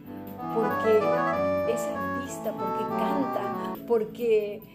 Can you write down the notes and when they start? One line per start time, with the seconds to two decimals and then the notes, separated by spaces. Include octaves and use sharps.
0.05 G2
0.38 E3 B3
0.63 B4
0.69 G2 C#5
0.84 E5
1.00 E3 B3 D5
1.11 B4
1.17 C#5
1.26 E5
1.32 F#2 D5
1.63 E3 A3
1.94 F#2 C#5
2.26 E3 A3
2.58 B2 A4
2.89 F#3 A3 G4
3.20 B2 G4
3.41 G4
3.52 F#3 F#4
3.57 A3